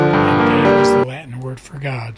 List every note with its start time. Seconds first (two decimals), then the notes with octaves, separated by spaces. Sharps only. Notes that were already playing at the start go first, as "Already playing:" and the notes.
Already playing: D3 F3
0.13 G2
0.40 A#3
0.65 G3